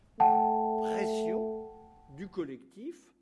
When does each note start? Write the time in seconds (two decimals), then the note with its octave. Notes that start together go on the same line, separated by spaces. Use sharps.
0.20 A3 F#5 G5 A5